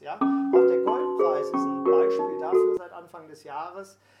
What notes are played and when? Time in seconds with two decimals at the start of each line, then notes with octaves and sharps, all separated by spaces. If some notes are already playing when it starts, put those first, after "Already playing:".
0.21 C#4 D6
0.53 F#4 B4
0.87 D#4 C6
1.19 G#4 C5
1.54 C#4 C#6
1.86 F#4 A#4 C#5 C#6
2.19 D#4
2.52 F#4 A4